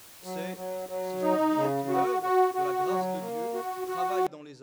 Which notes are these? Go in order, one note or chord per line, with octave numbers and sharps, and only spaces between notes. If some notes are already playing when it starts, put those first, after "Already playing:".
F#3
F#3
F#3
D#4
C#3
F#4
F#4
F#4
F#3
A#3
F#4
F#4